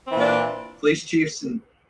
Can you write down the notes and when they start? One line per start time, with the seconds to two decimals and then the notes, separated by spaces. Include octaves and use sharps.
0.07 C4
0.11 E3
0.15 A#2
0.19 D4